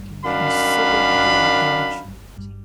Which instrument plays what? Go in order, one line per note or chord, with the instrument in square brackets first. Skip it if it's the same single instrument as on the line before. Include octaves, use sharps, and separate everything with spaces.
[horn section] F#2 D#3 D4 F5 B5